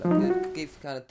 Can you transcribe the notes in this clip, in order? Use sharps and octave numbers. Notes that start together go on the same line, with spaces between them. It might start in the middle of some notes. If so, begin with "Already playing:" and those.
F3
D#4
G3
F4
F#4